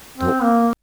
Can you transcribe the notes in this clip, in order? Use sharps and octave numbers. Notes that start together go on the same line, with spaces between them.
C4
A#3